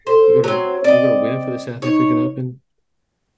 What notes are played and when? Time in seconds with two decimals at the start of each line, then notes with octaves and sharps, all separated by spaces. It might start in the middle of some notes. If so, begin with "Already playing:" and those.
0.07 A4 C5
0.44 F#3 C4 C#5
0.84 C4 D5 D#5
1.82 D#4 C#5